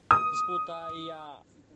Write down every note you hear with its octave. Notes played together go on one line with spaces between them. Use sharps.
D#6